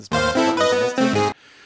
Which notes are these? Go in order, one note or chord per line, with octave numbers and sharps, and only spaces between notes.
D#2 C5 F5
C4 E4 A4
B4 D#5
B3
A3 C4
G#2 G#4